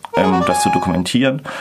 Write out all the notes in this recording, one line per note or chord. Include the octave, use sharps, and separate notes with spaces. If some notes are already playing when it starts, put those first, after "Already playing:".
A#4
G#4
F#4
D5
G#5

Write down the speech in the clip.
ähm, das zu dokumentieren